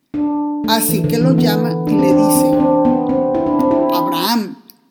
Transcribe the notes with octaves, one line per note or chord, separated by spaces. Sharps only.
D4
A3
E3
D3
E3
B3
D4
C4
D4
C4
D4
C4
B3
C4
E4
D4
C4
E4